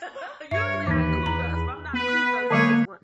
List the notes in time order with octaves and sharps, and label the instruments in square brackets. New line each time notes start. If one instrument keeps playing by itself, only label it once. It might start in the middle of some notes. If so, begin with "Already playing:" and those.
[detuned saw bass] G2 [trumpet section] A#4 C#5 [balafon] E5
[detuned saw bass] D#2 [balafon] E3 D#4 [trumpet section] B4
[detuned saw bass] E2 [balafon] A#5
[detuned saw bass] B3 [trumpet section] B4
[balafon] D3 F#3 G#3 [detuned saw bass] A#3 [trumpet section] G#4 B4 C#5